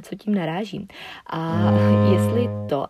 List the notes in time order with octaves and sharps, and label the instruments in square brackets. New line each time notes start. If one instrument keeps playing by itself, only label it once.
[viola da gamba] G#2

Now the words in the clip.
co tím narážím. A jestli to,